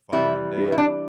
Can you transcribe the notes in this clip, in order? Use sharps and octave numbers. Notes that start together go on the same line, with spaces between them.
C3 E3 G3 E4
E4
D4